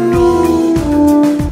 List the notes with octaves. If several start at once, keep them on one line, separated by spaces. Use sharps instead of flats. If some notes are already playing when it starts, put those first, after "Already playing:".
Already playing: F4
F2 C3 E3 A3 E4
D4